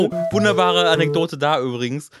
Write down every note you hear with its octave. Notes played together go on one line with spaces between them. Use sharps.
F3 E5
A2 E5
A#2 A#4
A4
D3